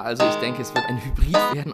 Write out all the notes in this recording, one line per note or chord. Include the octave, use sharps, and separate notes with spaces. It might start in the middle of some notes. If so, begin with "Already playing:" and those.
D#3 G#3
A5
G#3 B3 D#4 B5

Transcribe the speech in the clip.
Also ich denke, es wird ein Hybrid werden